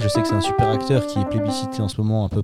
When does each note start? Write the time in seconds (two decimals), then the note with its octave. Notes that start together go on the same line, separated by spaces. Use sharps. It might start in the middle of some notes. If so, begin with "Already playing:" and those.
0.01 D5
0.15 E4
0.29 E4
0.44 G4
0.58 G4
0.72 C4
0.94 D4
1.16 C4
1.26 D4
1.38 D4
1.48 C4